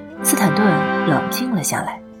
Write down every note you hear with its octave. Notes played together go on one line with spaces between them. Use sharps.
G3 C4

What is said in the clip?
斯坦顿冷静了下来，